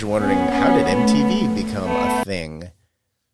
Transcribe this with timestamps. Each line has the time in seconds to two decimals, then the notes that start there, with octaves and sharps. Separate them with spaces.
0.19 B3 C#4
0.52 B3 C#4
0.85 A3 B3
1.84 A3 B3